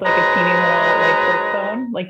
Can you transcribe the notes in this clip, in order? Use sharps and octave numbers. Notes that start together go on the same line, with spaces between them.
G#2 F#3 G#3 B4 A#5